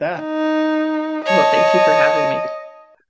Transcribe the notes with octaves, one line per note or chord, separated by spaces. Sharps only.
D#4
C#5 D#5 A5